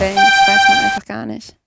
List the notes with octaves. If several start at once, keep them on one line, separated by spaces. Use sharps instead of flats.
G5